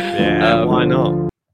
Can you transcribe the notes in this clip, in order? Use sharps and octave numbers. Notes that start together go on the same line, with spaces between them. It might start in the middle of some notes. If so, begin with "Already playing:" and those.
Already playing: F4
D2 D3 F3
D3 F3